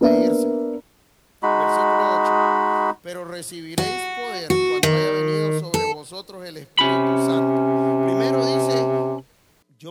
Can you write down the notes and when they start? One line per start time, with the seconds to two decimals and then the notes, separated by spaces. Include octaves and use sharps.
0.01 A#3 B3 D4 A#4 B4 E5
1.43 G#3 D#4 F#4 B5
3.78 F#4
4.50 F#4
4.83 D#3
5.74 A4
6.79 C3 C#4 B5